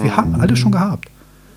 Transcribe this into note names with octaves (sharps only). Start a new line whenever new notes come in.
E2
A#2
B2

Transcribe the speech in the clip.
Wir Mhm. haben alles schon gehabt.